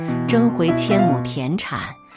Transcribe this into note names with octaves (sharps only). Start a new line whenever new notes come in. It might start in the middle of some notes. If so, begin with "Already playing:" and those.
Already playing: E3
B2
B2
B2
B2 E4 E5
B2 E5
F4 F5
B2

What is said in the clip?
争回千亩田产，